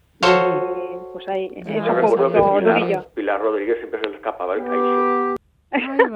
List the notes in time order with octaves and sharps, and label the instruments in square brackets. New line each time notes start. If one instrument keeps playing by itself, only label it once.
[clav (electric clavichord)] F#4 A4 C5 C#5 F5
[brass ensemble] B3 G4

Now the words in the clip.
Y pues ahí, Yo eso fue un poco Pilar, Rodríguez siempre se le escapaba el caixo.